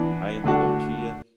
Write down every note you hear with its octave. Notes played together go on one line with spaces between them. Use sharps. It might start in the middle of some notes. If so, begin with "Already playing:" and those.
Already playing: E3 B3 D4
D3 A3 D4 F#4